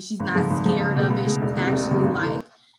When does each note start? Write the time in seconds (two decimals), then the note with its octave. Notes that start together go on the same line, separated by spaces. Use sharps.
0.20 G#1
0.35 G#2 F3 G#3
0.50 G#1
0.65 G#2 F3 G#3
0.80 C#2
0.96 B2 G#3
1.10 C#2
1.27 B2 G#3
1.42 E1
1.57 E2 C3
1.73 E1
1.88 E2 C3
2.03 G#1
2.20 E3 A3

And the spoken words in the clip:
She's not scared of it. She's actually like,